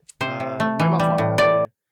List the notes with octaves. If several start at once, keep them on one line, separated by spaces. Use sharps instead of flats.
C3 C5
C3
A3
E3
G3
A2
A2 D5